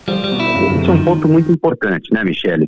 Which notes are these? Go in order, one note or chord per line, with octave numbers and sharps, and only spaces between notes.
F3 G3
G3
B2
E4
F#2 C#3
F#2 D3
C3
D#3 F3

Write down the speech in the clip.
Esse é um ponto muito importante, né, Michele?